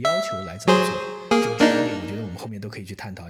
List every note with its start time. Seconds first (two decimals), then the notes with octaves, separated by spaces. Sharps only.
0.05 E5
0.67 F#3 G#4 C5
1.31 A#3 G#4
1.59 A#3 D4 D#4